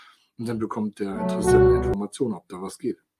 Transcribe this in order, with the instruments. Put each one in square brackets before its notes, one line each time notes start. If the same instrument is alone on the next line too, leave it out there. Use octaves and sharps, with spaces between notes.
[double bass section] F#3 A3
[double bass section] C#2 B2 G3 [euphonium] F#4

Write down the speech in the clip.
Und dann bekommt der Interessent eine Information, ob da was geht.